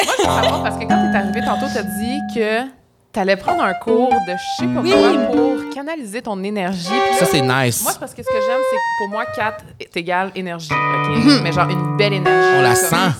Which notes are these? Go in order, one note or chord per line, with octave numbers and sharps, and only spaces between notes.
F2 C3
G#3 F#5 G#6
F5
B3
G5
B2
G#3 D4 C#5 E5
D4 A#4
G4 C#5
C5
A#5
D#5
D3 B4 D#5
F#4 C#5
A#3 C#4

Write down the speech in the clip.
moi, je veux savoir, parce que quand tu es arrivé tantôt, tu as dit que tu allais prendre un cours de je sais pas Oui. quoi pour canaliser ton énergie. Puis là, Ça, c'est nice. Moi, c'est parce que ce que j'aime, c'est que pour moi, 4 est égal énergie, OK? Mais genre une belle énergie. On la comme sent.